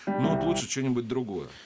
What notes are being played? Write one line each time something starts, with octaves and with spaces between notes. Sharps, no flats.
G3
C2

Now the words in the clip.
ну, вот лучше что-нибудь другое.